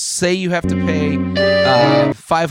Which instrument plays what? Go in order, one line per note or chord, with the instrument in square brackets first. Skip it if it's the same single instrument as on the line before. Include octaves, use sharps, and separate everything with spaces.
[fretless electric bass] F#2 [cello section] C4
[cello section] G4 G#4 [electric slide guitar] D5
[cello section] C#3 D#4 E4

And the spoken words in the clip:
Say you have to pay uh, five